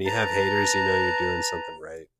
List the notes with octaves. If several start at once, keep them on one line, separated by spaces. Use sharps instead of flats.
B4 A5 A#5